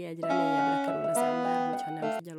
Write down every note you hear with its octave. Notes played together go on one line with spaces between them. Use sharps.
E5
C#4 F5
F#5
E5
E5
B3 F5
G5
F#5
A3 F5